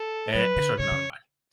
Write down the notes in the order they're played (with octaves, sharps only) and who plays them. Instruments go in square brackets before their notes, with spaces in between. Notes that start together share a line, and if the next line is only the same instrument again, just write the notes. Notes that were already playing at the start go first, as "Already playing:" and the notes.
Already playing: [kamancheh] A4
[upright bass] F#3 [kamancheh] B4
[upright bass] D3
[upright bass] C#3 [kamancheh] C#5
[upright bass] C#3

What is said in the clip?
Eh, eso es normal.